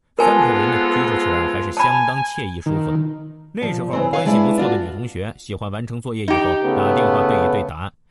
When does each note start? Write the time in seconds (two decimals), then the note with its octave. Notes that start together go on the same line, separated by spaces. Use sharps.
0.19 G#3 B3 C4 F4 A4 A#4 G#5 A5
1.77 G#5 A5 B5
2.66 D#3
3.61 A#2 F3
3.93 C#3 E3 C4
4.13 B4 C#5 F5
4.26 G#3 D4 E4 B4
4.58 D4 F4 F#4
6.28 D#4 G4
6.63 C#3 A3 B3